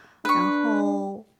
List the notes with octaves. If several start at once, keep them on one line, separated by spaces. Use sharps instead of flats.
D4 B4 C#6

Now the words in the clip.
然后。